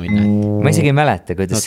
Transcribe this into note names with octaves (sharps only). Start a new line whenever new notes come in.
G#2 G#3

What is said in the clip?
minna, et? ma isegi ei mäleta, kuidas okay.